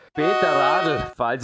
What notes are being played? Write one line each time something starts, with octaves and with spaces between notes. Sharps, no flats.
F#4 D#5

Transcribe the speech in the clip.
Peter Radl, falls